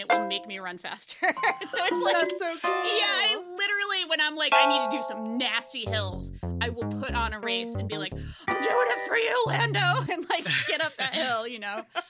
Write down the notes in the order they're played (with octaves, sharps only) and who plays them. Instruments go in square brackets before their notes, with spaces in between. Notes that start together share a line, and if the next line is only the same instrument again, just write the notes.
[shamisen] E4 C5 F5
[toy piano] C6
G5
C5
F4
D5
F#4
[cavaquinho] F4 D5 D#5 [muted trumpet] A5
[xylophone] C5 E5 G#5 A5 C#6 F6
[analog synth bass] G2
F#1
F2
G#2
C#2
A#3
G2
D#3
D1
[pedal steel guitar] G4 B4 D5 D#5
[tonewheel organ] C#3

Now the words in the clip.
it will make me run faster. so it's like That's so cool. yeah, I literally, when I'm like, I need to do some nasty hills, I will put on a race and be like, I'm doing it for you, Lando, and like get up that hill, you know?